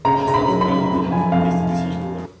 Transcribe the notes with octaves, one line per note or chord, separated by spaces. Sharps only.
C#3 A#5
C#3 A#5
B5
F#3
B5
C#3
F2
F3 G#5
F2 F5